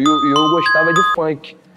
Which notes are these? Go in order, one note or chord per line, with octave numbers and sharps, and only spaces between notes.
D#6
C6
G#6
D#6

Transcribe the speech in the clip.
E eu, eu gostava de funk.